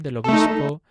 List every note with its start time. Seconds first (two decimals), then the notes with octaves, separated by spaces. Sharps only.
0.24 A4
0.29 A3
0.33 D#4